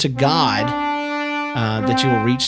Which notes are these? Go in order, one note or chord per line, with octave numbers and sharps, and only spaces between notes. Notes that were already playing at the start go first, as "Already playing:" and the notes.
C4
D4
C4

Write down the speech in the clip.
to God uh, that you will reach